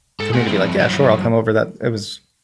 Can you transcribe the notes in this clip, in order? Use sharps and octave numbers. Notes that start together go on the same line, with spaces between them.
G#2 A4
A3 A#3 G#4 F#5
G2 F3 C4 E4
F3 F#3